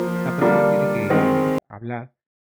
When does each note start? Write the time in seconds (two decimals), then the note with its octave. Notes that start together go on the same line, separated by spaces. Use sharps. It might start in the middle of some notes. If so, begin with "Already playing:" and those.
Already playing: F3 A#3 F4 C5
0.41 D3 G3 A#3 D4 F4
1.10 D#3 G#3 C4